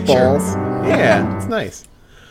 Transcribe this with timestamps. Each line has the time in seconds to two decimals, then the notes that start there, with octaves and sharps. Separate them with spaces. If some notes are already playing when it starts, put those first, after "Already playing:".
Already playing: F#2 F#3 A3
0.11 G2
0.24 G2
0.35 G2
0.48 G2 B2 G3 C4 D#4 F#4
0.66 G2
0.85 F#2
1.15 A2
1.22 G2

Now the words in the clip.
baseballs. Yeah, it's nice.